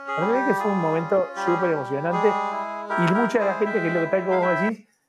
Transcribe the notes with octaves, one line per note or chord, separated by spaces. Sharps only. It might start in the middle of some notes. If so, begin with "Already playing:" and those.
Already playing: C#4
G#4
G3
G4
F4 G#4
C#4
G3 G4
G#4
G4
G3
G#3 G#4
E4
E4 G4 A#4
G4 A#4
G#3
G#4 C5
G#3 E5 G5
E4
F5
E4 E5 G5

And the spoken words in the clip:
La realidad es que fue un momento súper emocionante y mucha de la gente, que es lo que tal como decís,